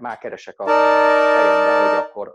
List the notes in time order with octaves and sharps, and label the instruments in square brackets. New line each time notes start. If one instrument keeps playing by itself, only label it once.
[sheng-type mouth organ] D#4 A#4 D5 A5